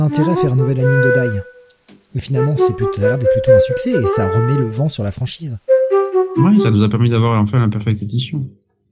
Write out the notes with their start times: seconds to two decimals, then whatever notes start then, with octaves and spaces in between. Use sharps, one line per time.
0.08 D4
0.22 E4
0.36 F#4
0.58 A4
0.80 B4
2.35 A4
2.57 F#4
2.80 G4
3.02 B4
3.24 C5
3.47 C5
3.69 B4
3.91 B4
4.03 G4
4.13 A4
5.68 C5
5.91 G4
6.12 F#4
6.35 E4
6.57 G4